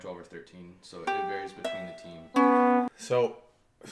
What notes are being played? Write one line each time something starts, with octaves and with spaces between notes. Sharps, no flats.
G4
E5
B3 C#4